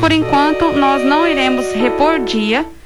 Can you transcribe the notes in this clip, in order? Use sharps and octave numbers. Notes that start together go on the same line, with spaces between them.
F#4 A4 D5 D#5
D7
E4 A4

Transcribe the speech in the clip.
por enquanto, nós não iremos repor dia,